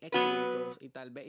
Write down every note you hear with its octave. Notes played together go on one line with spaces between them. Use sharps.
F#3 B3 F#4 B4